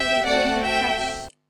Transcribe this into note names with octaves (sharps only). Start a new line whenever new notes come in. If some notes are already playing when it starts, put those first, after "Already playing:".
Already playing: G4 E5 G5
A3 C4 F#4 D5 F#5
E5 G5